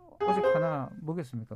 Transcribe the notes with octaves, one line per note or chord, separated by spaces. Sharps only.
G#4
G#5
G#4
C5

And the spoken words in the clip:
오직 하나 뭐겠습니까?